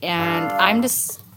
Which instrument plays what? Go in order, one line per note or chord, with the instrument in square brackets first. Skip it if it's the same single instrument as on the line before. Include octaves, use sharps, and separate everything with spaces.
[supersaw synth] G2 [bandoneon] D4 F4 A4 [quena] F5